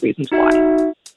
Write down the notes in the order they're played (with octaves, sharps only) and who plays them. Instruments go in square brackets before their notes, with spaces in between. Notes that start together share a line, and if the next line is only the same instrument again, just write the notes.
[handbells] D#4 F#4 E5